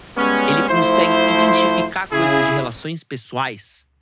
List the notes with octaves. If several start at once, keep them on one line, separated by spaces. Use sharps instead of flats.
G3 G#3 B3 C#4
F3 A3 E4 C5
C#3 E4 G#4